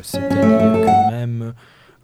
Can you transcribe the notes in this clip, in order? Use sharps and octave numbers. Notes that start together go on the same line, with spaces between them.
C#4
C#4
A3
A3
A4
F#5